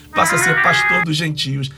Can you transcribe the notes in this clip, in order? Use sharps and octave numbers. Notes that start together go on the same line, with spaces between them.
D#4
E4
F4
F#4
G4
G#4